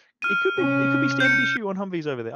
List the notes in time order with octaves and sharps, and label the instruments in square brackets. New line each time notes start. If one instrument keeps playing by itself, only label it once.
[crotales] F6 D#7
[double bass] C3 C#4
[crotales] G6 C#7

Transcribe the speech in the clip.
It could be. It could be standard issue on Humvees over there.